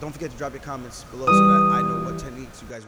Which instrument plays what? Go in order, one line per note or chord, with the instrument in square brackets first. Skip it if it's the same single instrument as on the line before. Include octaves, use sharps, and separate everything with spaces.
[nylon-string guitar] E3 G3 [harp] D#6